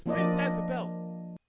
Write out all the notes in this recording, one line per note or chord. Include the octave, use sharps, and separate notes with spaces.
F3 A#3 D4 F4 D5 D#5